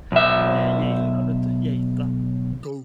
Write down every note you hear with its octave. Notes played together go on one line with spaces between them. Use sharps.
B1 E5